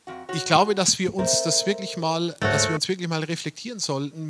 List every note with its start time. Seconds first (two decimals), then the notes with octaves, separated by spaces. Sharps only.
0.07 F2 F#4
0.29 F#4 C#5
1.19 A3 C4 A#4 C5
2.42 D2 G#2 A3 A#3 F#4 C#5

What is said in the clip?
ich glaube, dass wir uns das wirklich mal, dass wir uns wirklich mal reflektieren sollten